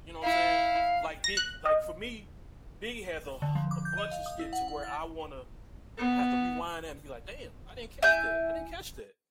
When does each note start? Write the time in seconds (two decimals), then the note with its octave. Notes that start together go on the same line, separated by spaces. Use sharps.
0.23 E4 F5
1.24 A#6
1.37 F#6
1.65 D#5
3.42 D3
3.55 F3
3.71 D6
3.85 G6
3.97 D#5
4.11 F5
4.26 D#6
4.39 E4
4.53 F#5
4.68 F#5
4.83 A6
5.98 B3
8.03 E4 G#5 G6